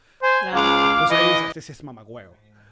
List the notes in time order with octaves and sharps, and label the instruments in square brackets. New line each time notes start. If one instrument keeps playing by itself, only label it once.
[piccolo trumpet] C5 [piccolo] G#5
[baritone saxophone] C#2 [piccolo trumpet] F5 [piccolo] D6
[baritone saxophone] E3 [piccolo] D#5